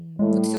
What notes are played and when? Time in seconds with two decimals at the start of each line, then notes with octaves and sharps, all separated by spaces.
0.18 A2 G#3
0.32 G3